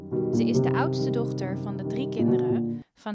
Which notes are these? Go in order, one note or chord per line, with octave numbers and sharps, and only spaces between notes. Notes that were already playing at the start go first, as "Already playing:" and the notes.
Already playing: F#2 D#3 G3
B2 D#3 G3
A#2
F#2 C3
D#3 G3
F#2
D#3 G3
A#2
B2 D3
A#2